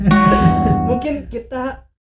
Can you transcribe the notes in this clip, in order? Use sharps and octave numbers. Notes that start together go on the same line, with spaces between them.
G#3 F#4
E2 G2